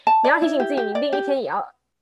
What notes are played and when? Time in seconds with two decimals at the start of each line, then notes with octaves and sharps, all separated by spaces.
0.07 A5
0.24 D5
0.42 E4
0.60 G4
0.77 G4
0.95 D5
1.13 G4